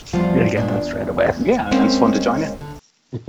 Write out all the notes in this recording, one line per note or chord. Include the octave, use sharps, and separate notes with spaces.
E2 F3 G3 F4 F5 F#5
G2 A#2 G#3 B3 D4
E2
G#3 A#3 C4 C#4 D#4
D3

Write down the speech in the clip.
you'll get that straight away. Yeah, and it's fun to join in.